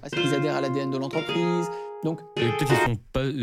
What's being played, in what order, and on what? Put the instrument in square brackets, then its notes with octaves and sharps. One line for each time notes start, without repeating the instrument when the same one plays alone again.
[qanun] F4 C5
A#4 F5
G#4
G#4 A4 G5
D#4 F4 F#4 C5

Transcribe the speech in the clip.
à ce qu'ils adhèrent à l'ADN de l'entreprise. Donc, Et peut-être ils sont pas,